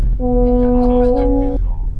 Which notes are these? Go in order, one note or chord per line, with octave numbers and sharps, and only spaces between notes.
B3
C#4